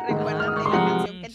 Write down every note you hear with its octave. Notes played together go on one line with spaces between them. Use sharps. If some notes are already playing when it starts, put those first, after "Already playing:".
Already playing: F#5 A#5
G#2 D#3 G#3
F6
D#6
C#6
C6
C3 F3 G#3 F#5 A#5